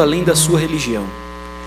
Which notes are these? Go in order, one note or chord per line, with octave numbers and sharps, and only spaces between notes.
D#3